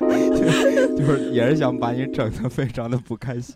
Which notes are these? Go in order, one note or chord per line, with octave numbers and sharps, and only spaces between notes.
C4 D#4 F4 F#4 A4 D#5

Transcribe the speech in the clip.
就就是也是想把你整的非常的不开心。